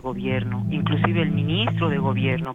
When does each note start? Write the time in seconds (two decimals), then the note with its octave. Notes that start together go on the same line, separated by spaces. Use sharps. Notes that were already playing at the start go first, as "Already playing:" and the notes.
0.12 G3
0.30 A2
0.46 G3
0.64 E3
0.81 A2
0.99 G3
1.16 E3
1.34 A2
1.50 A2
1.68 E3
1.84 G3
2.02 A2
2.20 E3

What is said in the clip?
gobierno, inclusive el ministro de gobierno